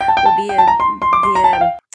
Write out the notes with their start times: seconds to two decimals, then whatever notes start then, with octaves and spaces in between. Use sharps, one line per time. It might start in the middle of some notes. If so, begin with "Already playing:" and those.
0.01 G5
0.08 A5
0.17 G5
0.25 A5
0.49 G5
0.58 A5
0.68 A#5
0.80 C6
1.02 C6
1.13 D6
1.23 C6
1.35 A#5
1.44 A5
1.53 G5
1.61 F5